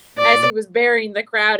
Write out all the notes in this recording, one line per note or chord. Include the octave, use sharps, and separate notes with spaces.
D5